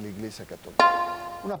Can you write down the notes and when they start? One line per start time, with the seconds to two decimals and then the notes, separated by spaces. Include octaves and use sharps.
0.79 F4